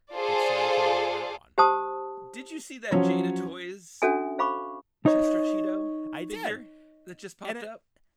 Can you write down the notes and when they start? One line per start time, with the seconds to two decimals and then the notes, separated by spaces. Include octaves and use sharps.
0.13 F4 G#4 A4 C5 D5 F5
1.58 G4 C5 A5 D#6
2.91 F3 F#3 C#4 C#5
4.02 C#4 D4 F#4 A4 E5 G#5
4.39 C5 F5 B5 C#6 D6
5.06 D#4 C#5